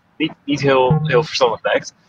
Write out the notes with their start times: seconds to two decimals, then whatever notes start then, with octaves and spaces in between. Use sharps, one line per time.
0.90 D#3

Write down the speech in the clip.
niet, niet heel, heel verstandig lijkt.